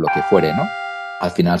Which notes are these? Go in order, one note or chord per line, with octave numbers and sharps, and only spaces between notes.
G4 F5 G5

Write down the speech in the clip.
lo que fuere, ¿no? Al final